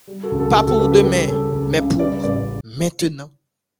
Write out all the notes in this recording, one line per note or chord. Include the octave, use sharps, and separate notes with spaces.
G3
F#4 A4
C#2
F#4 A4
C#2 F#4 A4
F#4 A4
C#3 G4 B4
G4 B4
G3 G4 B4
C#2 A4 C#5
C#2
C#3
G3 B4 D5
A1 B4 D5